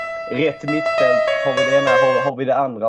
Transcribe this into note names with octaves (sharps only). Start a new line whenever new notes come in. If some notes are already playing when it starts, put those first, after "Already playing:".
Already playing: E5
E5
E5
D#5
C#5
C#5
C5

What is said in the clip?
rätt mittfält? Har vi det ena? Har, har, vi det andra?